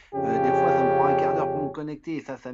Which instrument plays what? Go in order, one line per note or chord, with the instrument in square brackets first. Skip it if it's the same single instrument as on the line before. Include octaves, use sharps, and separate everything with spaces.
[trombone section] F2 C#3 C#4 G4